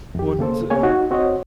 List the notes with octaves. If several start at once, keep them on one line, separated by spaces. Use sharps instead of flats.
F2 G4
C#3 A#3 A4 C5
A#3 C#5 G#5
D#4 F#4
C4 F#4 C5 C#5 D#5